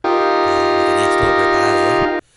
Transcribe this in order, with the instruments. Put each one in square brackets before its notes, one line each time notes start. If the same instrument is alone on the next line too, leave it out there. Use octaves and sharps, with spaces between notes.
[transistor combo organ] D#4 F4 G4 A#4